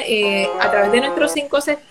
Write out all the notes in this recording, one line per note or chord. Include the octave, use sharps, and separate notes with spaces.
F3 C5
G#4
F#3
F5
F3 G#4
F3 C5
E3